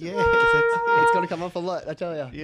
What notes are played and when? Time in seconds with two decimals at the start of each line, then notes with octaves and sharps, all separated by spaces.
0.13 A#4
0.81 A#4